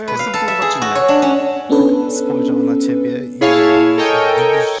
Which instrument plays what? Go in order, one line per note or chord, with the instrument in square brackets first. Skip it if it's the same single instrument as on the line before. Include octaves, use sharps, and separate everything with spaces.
[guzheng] B4
F5
A4
E5
G#4
F#4
C#5
D4
C#4
[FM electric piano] B3 C#4 D4 A4 B4
[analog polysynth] E4 G#4 C#5 F5 G#5 A5
A4 A#4 C#5 D#5 G5 G#5